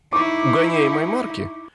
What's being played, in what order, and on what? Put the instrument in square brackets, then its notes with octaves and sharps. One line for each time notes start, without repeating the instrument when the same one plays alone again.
[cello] D#4 E4 [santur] C#6 D6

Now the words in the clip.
угоняемой марки,